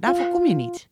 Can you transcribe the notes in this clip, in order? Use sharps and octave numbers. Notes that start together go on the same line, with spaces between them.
F4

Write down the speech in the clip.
Daarvoor kom je niet.